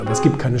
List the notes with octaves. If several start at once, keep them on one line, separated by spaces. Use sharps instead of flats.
C4 F#4 G#4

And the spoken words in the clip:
aber es gibt keine